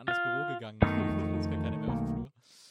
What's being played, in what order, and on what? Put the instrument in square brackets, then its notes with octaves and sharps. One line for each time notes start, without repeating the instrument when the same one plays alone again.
[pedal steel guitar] F4 F5
[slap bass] F#2 B3 [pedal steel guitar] D#3 A3 D#4
[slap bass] F2
B1 A#3